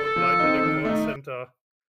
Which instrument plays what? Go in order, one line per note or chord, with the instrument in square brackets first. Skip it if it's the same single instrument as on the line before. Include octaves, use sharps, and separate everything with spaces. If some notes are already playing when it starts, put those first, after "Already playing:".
Already playing: [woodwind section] A4
[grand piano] F3
C4 D#4
D#3
A3 D#4